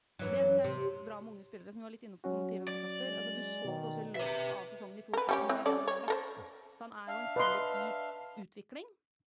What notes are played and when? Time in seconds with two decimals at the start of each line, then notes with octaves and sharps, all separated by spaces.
0.19 F#2 E3 F#3
0.64 C3
2.24 F#3 C#4 F#4
2.68 D5
3.06 G#3
3.65 B2 D#3
4.15 G4 B4 E5
5.13 A#4 B4
5.29 G3 C#4 G4
5.49 E3 C4 C#5
5.66 C#4 A4 D5
5.88 C#5
6.08 A4 A#4 C5
7.07 D4 E5 F5
7.36 B4 D#5 C6